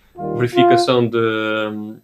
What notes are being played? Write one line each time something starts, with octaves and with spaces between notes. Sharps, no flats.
D#2 D#3 G3 F4
F4